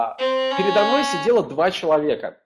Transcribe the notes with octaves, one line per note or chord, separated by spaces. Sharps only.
C4
C#4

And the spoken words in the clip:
Передо мной сидело два человека.